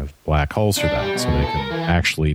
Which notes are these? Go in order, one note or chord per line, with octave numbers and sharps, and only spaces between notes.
D4
G3
B2
A4
A#4
E3